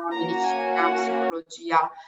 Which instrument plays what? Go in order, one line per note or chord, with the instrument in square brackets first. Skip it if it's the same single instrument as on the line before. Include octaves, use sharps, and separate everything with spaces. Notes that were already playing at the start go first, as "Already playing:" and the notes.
[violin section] A#3 C#4 F#4 A#5
G#5
F#5